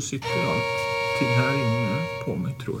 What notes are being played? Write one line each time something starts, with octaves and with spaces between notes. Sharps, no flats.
A#4 C#5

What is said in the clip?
sitter allting här inne på mig tror